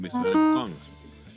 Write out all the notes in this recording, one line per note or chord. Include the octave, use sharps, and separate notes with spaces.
B3
A#4
D#4